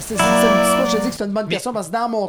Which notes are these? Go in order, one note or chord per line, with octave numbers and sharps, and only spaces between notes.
F#3 A#3 E4 D5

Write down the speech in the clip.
c'est- une- pas je te dis que c'est une bonne question parce que dans mon